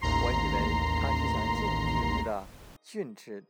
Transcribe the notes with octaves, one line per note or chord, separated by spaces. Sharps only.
A1 D#2 A#5 C6 C7